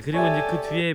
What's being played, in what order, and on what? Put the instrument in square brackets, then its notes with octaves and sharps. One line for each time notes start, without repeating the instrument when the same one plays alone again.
[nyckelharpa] G4 A4 [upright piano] C#5 E5 [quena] D5 [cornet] G#5